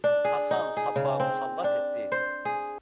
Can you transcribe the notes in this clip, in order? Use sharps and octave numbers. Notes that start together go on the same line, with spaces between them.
D4
G#4
D#4
G#4
C#3
C4
D4
C5
G#4